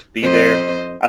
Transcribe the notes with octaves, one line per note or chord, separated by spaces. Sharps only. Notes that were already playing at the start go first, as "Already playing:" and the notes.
F2 C5 D#5